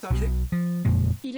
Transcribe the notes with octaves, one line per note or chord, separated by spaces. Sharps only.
B1 B2
F3
F#1 F2 A#2 G#3